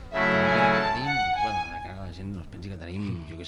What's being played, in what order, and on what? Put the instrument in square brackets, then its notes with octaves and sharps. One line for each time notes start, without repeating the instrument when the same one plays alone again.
[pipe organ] C#3 F#3 A3 E4 [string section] E5
[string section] G#5
A5
F#5
G#5